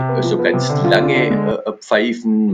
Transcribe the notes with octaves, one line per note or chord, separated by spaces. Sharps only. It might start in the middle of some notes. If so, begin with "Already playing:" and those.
Already playing: C3
B3
F3
B3
C3
D3
F4
D4
D3
G#3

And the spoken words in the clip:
so ganz lange äh, Pfeifen.